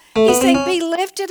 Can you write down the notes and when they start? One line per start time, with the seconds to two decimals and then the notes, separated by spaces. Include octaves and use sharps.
0.16 A3
0.28 B3
0.41 C4
0.54 C#4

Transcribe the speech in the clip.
He's saying, be lifted